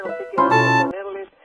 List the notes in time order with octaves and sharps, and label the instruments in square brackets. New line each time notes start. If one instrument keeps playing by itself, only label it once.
[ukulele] B4 E5
[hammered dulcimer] C#4 E4 F4 [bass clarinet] C5 [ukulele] C#5
[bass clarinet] B2 [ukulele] A4 [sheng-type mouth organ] A5